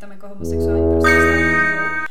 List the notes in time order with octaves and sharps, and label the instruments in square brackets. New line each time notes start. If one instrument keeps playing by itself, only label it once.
[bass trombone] E2
[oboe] D#4 [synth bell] D#6 G6 C#7